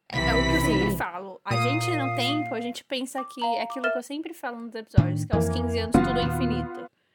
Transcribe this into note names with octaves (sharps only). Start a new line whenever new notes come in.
B1 C3 E3 B5 B6
A#2 F5 D#6 D#7
D6
F5 A#5 F#7
D6
A#4 E5 F6 A6 E7 G7
A2 D#3 D4
F2 E3 A#3
F#1 E3 B3 F4 F#4
D#2 A#2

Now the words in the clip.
É, é o que eu Sim. sempre falo a gente no tempo, a gente pensa que é aquilo que eu sempre falo nos episódios, que aos 15 anos tudo é infinito.